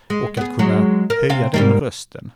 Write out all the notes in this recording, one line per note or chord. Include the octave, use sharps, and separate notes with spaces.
G#3
B3 G#4
F#3 G#3
A#4
C3 C4 F5
G#2 G3 A#3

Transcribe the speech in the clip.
och att kunna höja den rösten.